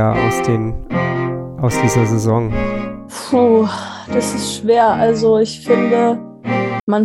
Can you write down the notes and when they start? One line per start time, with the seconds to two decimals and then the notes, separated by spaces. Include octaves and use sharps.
0.12 F3 C4 G4
0.91 F2 C3 F3
1.70 D#3 G#3 C4 G4 A#4
2.49 A#2 G#3 C#4 G#4 C#5
3.29 G2 G3 A#3 D#4
4.08 F2 C#3 G#3 D#4 A#4
4.87 D#2 D#3 A#3
5.66 C#3 G3 A#3 D#4 G4
6.45 A#2 G3 C4 G4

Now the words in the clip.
aus, den, aus dieser Saison? Puh, das ist schwer. Also ich finde, man